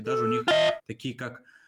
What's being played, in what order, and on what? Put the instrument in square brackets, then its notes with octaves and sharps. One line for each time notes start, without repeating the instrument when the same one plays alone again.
[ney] A4
[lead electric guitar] F4 D#5 [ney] E5